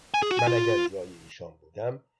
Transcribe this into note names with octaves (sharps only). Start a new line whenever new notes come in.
G#5
G#4
F#4
G#5
F4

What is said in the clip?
من اگر جای ایشان بودم